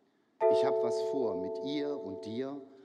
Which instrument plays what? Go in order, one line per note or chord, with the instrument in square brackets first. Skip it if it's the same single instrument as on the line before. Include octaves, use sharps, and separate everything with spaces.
[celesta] F#4 A4 E5 A5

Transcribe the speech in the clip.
Ich habe was vor mit ihr und dir